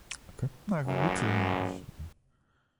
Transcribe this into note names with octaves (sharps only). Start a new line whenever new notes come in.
A1 F#2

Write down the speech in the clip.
Oké. Nou, goed. eh, dus, eh,